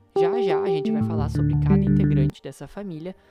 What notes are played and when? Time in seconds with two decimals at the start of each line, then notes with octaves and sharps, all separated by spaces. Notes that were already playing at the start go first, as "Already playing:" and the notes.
0.16 G4
0.33 G4
0.50 G4
0.67 G4
0.85 A3
1.01 A2
1.18 D2
1.35 D3
1.53 D2
1.70 G3
1.87 D3
2.04 D3